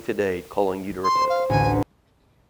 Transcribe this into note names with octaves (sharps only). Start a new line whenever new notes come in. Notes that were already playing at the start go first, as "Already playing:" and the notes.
C6
C5
F5
A1 D2 G#5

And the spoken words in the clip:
today, calling you to repent of?